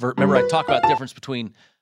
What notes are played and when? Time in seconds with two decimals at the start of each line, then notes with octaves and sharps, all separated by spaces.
0.18 G2
0.36 B4
0.68 F5
0.83 A5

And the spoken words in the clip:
Remember, I talk about difference between